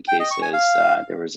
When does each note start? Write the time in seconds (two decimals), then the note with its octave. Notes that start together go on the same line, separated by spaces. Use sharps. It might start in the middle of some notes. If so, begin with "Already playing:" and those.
0.08 G5
0.19 D#5
0.31 C#6
0.42 G#5
0.53 F5